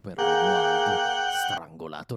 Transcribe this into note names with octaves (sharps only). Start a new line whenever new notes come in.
A#3 G#4 F#5 G5